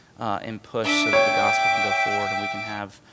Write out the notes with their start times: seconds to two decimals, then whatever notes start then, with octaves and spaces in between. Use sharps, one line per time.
0.83 D4 E5 D6
1.13 C#5 G5